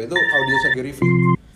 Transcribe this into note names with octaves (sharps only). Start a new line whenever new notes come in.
A#5 A6
C3 F3 C6